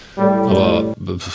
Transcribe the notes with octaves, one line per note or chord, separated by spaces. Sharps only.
A2 G3
A2 G3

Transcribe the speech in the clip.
Aber